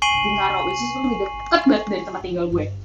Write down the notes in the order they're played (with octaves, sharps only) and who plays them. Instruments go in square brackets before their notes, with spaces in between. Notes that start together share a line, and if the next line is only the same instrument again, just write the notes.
[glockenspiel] G#5 C#6 C7 D#7 F#7